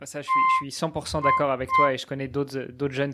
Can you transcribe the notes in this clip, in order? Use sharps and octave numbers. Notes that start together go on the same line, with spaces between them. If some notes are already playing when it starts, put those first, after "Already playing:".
C6
C6
C6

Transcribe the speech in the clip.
Ça, je suis, je suis 100% d'accord avec toi et je connais d'autres, d'autres jeunes